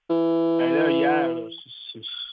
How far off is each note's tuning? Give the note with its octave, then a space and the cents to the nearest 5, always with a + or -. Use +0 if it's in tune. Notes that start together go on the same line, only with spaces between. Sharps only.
E3 +15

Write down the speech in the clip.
Ben là, hier, là, c'est- c'est-